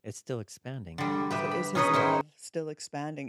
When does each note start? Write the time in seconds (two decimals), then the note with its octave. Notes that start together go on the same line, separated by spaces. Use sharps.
0.98 D3 G3
1.31 G4 B4 E5
1.51 B5
1.75 C#4 D#4 G#4 B4 C#5 D#5
1.93 C#4 D#4 E4 C5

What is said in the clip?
It's still expanding. Oh, so is his love still expanding?